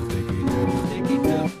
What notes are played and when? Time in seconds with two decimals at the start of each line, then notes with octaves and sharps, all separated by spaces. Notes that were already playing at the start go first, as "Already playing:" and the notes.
Already playing: A#2 A#3
0.42 C#4
0.46 B2 B3
0.62 C#3 C#4
0.77 C#3 C#4
0.98 B3
1.09 C#3 C#4
1.24 D#3 D#4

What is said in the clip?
Een tikkie terug. Tikkie terug.